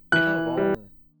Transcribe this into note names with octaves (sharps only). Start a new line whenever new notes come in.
E3 F#6
G3